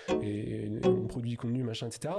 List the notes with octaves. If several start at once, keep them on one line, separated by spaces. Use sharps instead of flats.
A3 D#4 F#4 C5
F#3 C4 F#4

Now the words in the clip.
et, et on produit du contenu, machin, etc.